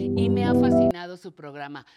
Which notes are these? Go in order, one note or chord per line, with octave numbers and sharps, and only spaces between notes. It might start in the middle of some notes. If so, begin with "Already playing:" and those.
Already playing: G2 E3 G3 B3
G2
E3 G3 B3
E5